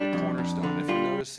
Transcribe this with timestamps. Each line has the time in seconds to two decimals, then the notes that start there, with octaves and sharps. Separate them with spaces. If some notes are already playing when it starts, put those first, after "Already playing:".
Already playing: G3 D4
0.13 F2
0.38 F2
0.63 D3
0.88 G3 F4